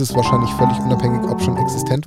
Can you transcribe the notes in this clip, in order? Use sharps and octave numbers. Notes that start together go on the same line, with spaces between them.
C2
A5
C#2 C6
C#2
C#2 A5
C#2
F#3
A3
F#3
F#2
C3 A5
D#3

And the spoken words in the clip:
es wahrscheinlich völlig unabhängig, ob schon existent